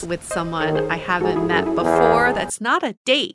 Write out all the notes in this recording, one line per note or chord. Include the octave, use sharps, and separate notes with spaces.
C5 D#5
D#3 A4 C#5
G#4 C5
G#2 F#4 A4
E4 G#4
F#2 E4 G#4
A4
E4 G#4
E2 G#4 C5
G#4 C5
G#4 C5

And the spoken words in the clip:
date with someone I haven't met before. That's not a date.